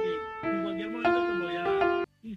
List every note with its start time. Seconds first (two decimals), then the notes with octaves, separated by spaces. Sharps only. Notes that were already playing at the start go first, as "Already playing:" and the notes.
Already playing: A4
0.43 E4
1.05 F4
1.65 G4
1.81 F4